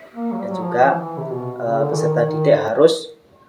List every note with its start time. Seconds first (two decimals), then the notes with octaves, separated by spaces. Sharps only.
0.14 A#3
0.32 F#3
0.38 G3
0.50 F#3
0.62 F3
0.86 E3
1.02 E3
1.18 C3
1.33 B2
1.65 C#3
1.81 D3
1.92 E3
1.97 D#3
2.13 D#3
2.29 D#3
2.52 D3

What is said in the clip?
dan juga eh, peserta didik harus